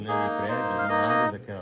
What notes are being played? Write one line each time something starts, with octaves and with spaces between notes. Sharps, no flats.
A#3 D#4 G#4
A#3 D#4 C5
F5
A#3 D#4 D#5
D#5